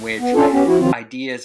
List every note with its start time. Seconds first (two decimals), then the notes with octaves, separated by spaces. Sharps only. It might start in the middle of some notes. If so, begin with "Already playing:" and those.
0.19 B3
0.34 C#4 D4 F4 A4
0.51 B3 C#4 G4
0.66 F3 E4 F#4
0.79 D#3 F3 F#3 C4 F4